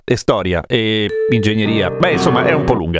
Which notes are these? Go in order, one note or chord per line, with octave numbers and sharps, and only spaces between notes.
A4
C2 D4 D#5
A#1 F#2 C3 F#4